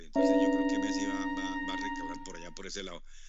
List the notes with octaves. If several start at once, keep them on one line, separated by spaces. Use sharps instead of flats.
C#4 D4 B4 E5 A#5